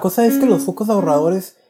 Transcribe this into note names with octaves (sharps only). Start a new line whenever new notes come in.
C#4
C#4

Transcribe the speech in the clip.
cosa es que los focos ahorradores